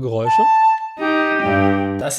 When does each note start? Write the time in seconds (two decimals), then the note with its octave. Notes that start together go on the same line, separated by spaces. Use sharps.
0.25 A5
0.99 D#4 G4
1.44 G2